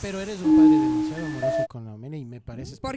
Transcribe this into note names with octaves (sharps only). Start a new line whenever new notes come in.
D#4
A6
E5